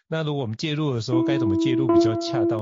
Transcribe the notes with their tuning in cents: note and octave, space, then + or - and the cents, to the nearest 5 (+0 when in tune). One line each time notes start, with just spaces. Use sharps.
E4 -5
E4 +45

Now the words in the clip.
那如果我们介入的时候，该怎么介入比较恰当？